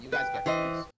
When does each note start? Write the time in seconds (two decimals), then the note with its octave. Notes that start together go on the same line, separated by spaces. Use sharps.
0.12 B4 G5
0.46 E3 C5 D#5